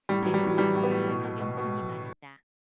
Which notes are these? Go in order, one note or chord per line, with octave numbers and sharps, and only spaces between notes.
A2 G3
E3 F#3
G3
A2 F#3
E3 G3
A2
B3
A2
B2
B2
B2
B2